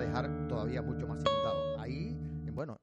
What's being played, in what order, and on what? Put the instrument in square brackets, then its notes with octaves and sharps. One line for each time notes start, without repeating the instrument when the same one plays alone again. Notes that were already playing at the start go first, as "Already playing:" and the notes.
Already playing: [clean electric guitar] D#2 D3
C#5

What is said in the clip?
dejar todavía mucho más inundados. Ahí, bueno,